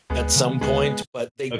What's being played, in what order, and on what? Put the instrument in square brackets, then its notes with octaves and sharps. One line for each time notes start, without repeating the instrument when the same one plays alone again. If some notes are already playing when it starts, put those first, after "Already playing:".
[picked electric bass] D2 [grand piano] G#3 B3
[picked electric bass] C#3 E3
[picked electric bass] D2 [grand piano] G#3 B3